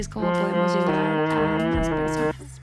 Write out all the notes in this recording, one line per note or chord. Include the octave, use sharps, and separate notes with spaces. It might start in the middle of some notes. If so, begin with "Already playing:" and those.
F3
F3
D#3
E3
D#3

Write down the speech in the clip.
es como podemos llegar a más personas.